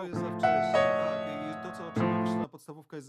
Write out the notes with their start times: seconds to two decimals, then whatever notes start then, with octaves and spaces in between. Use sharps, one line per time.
0.13 A2 F3
0.43 E5 F#5
0.74 C#5 D#5
1.96 A2 F3